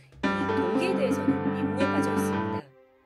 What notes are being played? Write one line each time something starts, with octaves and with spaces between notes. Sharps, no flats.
G2 G3
G2
A3
G2
D3 C4
G2
G2
D3
G2
G2
D3 G3
D3
A3
G2
A2 A3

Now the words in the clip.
이 동기에 대해서는 미궁에 빠져 있습니다.